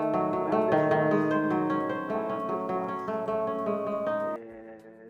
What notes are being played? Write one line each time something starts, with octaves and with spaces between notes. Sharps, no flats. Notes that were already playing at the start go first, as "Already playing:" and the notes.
Already playing: D#3 A3
F#3
F#3
A3
D#3
D#3
G#3
C5
F#3
C#4
C5
A3
C#4
F#3
F#3
C#4
A3
A3
C#4
G#3
G#3
D#4